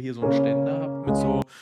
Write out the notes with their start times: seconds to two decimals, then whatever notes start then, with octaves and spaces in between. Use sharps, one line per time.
0.22 C#3 A#3 C#4
1.06 C#2 C#3 G#3 C#4